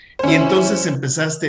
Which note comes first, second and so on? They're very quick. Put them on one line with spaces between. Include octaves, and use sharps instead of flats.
C5 C#4 E4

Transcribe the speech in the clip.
Y entonces empezaste